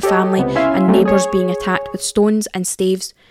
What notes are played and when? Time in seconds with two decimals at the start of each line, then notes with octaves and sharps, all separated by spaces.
0.03 G4 A4 C#5 D#5
0.38 C#2 C3 B3
0.55 C#4 E4 E5 F5 G#5 C6
0.88 F#3 G3 A3 C4 C#4
1.05 G#4 C#5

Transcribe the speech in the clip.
family and neighbours being attacked with stones and staves